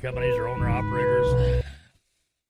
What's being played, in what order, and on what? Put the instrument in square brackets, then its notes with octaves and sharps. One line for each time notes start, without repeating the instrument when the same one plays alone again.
[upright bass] C4 [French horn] B4
[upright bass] G#2 C#3
B1